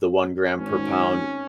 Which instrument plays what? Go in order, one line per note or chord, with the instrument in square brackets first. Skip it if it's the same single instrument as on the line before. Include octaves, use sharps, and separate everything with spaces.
[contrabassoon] G#1 [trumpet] C#4